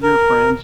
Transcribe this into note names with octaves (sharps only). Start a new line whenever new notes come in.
A#4